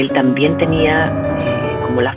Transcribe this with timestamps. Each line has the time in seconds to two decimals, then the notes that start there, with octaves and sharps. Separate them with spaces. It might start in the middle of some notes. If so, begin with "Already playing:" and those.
0.09 C#3 C#5
0.27 C#3
0.44 F#2 C#5
0.61 G#1
0.78 F#2 D5
0.95 G#1
1.00 D#5
1.13 F#2 D#5
1.24 D5
1.29 G#1
1.46 B2 D5
1.63 E1 A4
1.81 A4